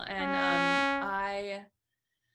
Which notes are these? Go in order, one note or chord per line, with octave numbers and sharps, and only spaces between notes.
C#4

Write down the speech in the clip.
And um I